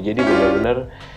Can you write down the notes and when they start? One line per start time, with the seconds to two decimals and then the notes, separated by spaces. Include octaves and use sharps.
0.19 C#4
0.23 E4
0.27 G4
0.31 F4
0.35 D4